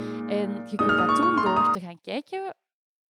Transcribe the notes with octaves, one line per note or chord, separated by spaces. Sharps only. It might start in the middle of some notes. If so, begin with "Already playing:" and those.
Already playing: A#2 G#3 D#4
A#2 G#3 D#4 D#6
F6
D#6
C#6
C#6
C6
A#5
D#6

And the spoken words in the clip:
En je kunt dat doen door te gaan kijken